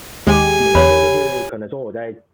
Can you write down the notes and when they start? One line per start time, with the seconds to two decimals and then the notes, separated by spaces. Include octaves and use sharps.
0.27 D#2 G#3 G4 G#5
0.75 E2 C#5 B5